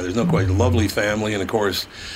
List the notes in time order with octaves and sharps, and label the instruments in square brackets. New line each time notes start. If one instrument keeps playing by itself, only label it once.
[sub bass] F3
E3
G#2
F#2